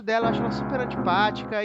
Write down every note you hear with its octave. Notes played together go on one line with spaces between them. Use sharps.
C#2 B2 G#3 C#4 E4
B2 G#3 C4 F4